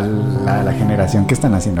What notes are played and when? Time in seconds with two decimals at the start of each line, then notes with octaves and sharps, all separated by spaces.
0.13 C3
0.36 C3
0.58 E3
0.79 D3
1.02 G3
1.24 F#3
1.46 C4